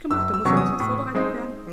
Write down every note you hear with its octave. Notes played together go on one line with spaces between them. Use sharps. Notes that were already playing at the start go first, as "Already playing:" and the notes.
F#1 E6
E6
E2 C3 F#3 C#4 C#6
D#6
A2
G#3 C4 D#4